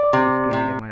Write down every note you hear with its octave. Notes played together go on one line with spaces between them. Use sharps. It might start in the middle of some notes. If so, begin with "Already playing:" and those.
Already playing: D5
C3
C3